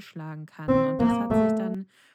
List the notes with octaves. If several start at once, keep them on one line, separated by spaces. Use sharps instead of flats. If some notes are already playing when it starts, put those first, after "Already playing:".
C4
A#3
A3